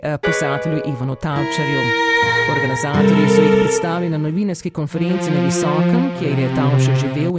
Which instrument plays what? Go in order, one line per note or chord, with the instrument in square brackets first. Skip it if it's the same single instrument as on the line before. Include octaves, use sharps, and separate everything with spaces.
[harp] G#4 B4 C#5 D#5 D6 F#6
[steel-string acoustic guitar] E4 [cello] A#4
[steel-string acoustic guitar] A#2 G#4
[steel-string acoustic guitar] C3 G3 [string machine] A4 A#4
[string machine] F3
C3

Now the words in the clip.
eh, pisatelju Ivanu Tavčerju. Organizatorji so jih predstavili na novinarski konferenci na Visokem, kjer je Tavčer živel